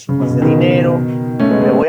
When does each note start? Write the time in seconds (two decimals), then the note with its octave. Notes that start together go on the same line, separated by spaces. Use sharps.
0.09 C#3
0.20 B2
0.31 C#3
0.42 B2 D#3
1.40 A3 C#4
1.51 G#3 B3
1.61 G#3 B3